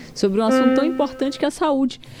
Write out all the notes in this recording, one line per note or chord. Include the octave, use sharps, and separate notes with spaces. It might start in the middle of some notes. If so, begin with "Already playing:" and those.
C4